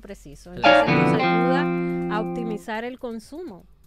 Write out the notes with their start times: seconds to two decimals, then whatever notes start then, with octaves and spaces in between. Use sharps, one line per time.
0.64 D#4 C#5 D5 F5 G#5 A5
0.87 F2 B2 D3 E3 B3
1.20 F3 C4